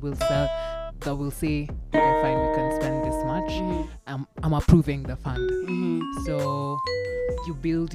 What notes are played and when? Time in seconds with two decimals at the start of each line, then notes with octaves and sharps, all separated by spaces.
0.21 E4
1.94 D#4 A#4
5.36 F#4
5.68 B3
6.01 C#4
6.26 C5
6.45 C6
6.87 B4
7.05 B4
7.38 B5